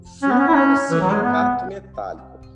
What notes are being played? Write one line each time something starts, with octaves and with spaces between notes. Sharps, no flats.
C#4
B3
C#4
E4
C#4
E3
F#3
G#3
B3